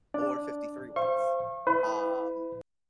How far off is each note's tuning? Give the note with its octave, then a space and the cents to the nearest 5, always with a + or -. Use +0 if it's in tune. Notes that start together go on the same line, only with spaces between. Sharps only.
D4 -5 D5 +0
C5 +0 F5 -35 C#6 -35
E4 +0 B4 +40 B5 +0